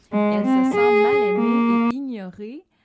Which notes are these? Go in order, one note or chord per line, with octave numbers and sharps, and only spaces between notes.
G#3
C4
G#4
A#3